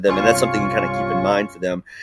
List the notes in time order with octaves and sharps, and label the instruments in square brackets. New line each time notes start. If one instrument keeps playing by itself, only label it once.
[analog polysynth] G1 C2 C#4 F4 C#6